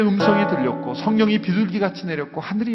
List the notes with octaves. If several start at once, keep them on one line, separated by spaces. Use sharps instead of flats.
E3 C#4 D4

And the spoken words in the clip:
음성이 들렸고 성령이 비둘기 같이 내렸고 하늘이